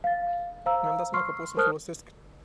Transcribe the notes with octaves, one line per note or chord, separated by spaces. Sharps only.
F5 A6
C5 F5 A#5 E6
C6 C#6 E6 F6 C7
A#4 C5 A5 D#6 F6 F#6